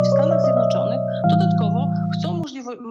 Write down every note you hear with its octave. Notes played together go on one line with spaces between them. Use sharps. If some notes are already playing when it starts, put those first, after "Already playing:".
Already playing: B2 F#3 D5 D#5
C#5
E5
D#5
E5
A2 E3 G3 F5